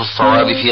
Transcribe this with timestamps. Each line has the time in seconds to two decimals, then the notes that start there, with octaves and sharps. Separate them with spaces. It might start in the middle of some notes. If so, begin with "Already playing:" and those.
0.22 C4